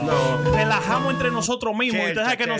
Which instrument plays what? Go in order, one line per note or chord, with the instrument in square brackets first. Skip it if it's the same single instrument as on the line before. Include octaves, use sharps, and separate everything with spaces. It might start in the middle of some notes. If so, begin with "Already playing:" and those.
[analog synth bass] D3 [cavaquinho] B4
[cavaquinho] B4
A4
[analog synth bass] F#3 [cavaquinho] D5
[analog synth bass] E3 [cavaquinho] C#5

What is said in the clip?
No. Relajamos entre nosotros mismos, Chelcha, entonces es que chelcha.